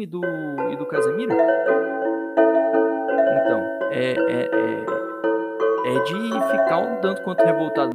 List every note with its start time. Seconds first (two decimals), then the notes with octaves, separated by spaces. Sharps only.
0.23 F#4 C#5
0.58 F#4 B4 A5
0.94 F#4 A4 C#5
1.30 E4 B4 F#5
1.39 E5
1.48 C#5
1.66 C#4 F#4 A4 C#5
2.02 E4 C#5
2.37 C#4 E4 A4 C#5 E5
2.55 E5
2.73 C#4 E4 A4 C#5
3.08 C#4 F#4 B4 C#5
3.18 E5
3.27 C#5
3.36 E5
3.45 E4 C#5
3.81 F#4 C#5
4.17 E4 B4 C#5
4.53 E4 A4 C#5
4.87 F#4 C#5 E6
5.24 E4 A4 C#5
5.60 F#4 A4 C#5 C#6
5.78 B5
5.95 F#4 C#5 B5
6.13 E6
6.31 C#4 F#4 C#5 C#6
6.41 E5
6.49 C#5
6.58 E5
6.67 F#4 B4 F#5
7.03 F#4 C#5
7.38 E4 A4 C#5 E5
7.75 E4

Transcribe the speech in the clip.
e do, e do Casemiro? Então, é, é, é, é de ficar um tanto quanto revoltado.